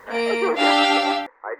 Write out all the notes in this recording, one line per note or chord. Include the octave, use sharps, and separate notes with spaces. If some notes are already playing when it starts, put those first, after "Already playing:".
A#3 D7
D4 G4 F5 E6